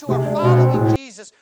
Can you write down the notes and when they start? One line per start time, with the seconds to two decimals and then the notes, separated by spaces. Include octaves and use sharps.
0.09 C3 G#3
0.25 C3 D4
0.42 B2 C4
0.58 C4
0.74 A2 G#3